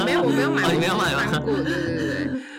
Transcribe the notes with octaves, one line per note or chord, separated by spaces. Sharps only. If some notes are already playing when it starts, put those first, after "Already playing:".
Already playing: F3
F4
C#3
G#4
F3 F#4
C#2
C#3
F1